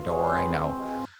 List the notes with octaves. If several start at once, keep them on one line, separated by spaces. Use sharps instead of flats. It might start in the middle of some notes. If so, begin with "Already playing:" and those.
Already playing: F4 B4
G#3 C#5
C4 C5
B4
G#3
C5
C4
G#3